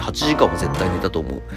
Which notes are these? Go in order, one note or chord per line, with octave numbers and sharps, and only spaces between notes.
C4 D#4 F4 F#4 A4 D5
C#2 F3 C5
F2 A#2 E3 G#3 A3 C4 D5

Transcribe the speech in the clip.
8時間は絶対寝たと思う。